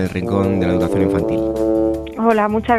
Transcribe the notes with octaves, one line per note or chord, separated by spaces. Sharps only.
A#2
A2
G2
A2
A2